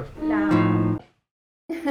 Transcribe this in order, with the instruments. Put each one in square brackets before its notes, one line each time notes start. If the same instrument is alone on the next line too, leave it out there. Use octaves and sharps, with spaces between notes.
[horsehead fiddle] D#4
[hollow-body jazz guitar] A2 F3